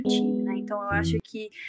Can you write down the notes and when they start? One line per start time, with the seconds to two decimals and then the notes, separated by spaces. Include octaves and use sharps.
0.05 G#3 B3
0.91 F2 E3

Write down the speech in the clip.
time, né? Então eu acho que